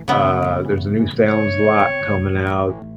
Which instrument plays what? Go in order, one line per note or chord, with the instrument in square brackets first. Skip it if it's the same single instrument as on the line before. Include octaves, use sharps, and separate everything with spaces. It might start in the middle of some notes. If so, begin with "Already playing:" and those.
[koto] C#3 B3
[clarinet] C#5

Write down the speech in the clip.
Uh, there's a new Salem's Lot coming out,